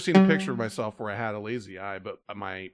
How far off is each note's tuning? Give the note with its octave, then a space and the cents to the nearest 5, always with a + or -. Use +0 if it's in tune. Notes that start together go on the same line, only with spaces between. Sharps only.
G3 -40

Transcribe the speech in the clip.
seen a picture of myself where I had a lazy eye, but my